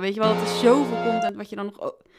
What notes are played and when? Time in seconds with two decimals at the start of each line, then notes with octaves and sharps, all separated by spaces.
0.23 F2 A#2 G#4
0.93 F5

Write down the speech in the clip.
Weet je wel, dat is zoveel content wat je dan nog